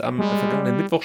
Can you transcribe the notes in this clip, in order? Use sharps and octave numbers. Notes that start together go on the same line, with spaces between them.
G3 G#3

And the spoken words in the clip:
am vergangenen Mittwoch